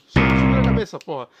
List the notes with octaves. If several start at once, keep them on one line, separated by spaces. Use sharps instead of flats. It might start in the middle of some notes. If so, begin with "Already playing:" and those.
C2 A#2